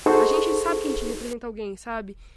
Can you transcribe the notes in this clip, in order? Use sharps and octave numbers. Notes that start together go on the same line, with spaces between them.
D#4 F#4 G#4 A4 C5 C#6